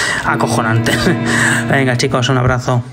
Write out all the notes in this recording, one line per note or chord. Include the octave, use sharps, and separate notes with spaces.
A#2 D3 E4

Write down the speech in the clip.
acojonantes. Venga, chicos, un abrazo.